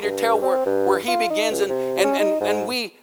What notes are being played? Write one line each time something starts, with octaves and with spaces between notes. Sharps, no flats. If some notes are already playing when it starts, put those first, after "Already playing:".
G2
C4
G2
F4
D#4
C#2
C3
C#4
D#4
G#2